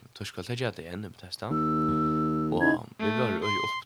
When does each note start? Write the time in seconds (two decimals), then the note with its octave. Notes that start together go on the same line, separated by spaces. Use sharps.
1.51 D#2 E6
2.61 C#3 D#4 E4 G#6
3.00 A3
3.44 C6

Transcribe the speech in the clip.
Tuskal det jag det ännu på testa. Mhm. Og vi var jo opp